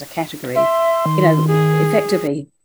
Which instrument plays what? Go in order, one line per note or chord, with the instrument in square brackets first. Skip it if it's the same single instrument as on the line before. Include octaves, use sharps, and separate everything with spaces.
[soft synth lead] E5 [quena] C6
[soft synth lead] D#3
[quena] G#4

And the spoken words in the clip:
a category you know effectively